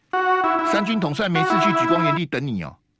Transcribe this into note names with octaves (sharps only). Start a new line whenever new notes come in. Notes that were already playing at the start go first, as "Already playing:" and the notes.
F#4
E4
E4
F#4
E4
E4